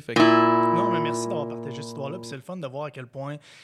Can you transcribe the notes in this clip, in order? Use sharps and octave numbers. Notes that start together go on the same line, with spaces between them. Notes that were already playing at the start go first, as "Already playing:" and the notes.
A#2 E4